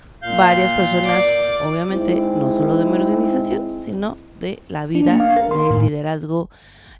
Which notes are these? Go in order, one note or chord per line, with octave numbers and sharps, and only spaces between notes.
A#2 F5 G6
D5
G#3 C4 D#4 E4
D4
A#3
F5
A#4
C6
A2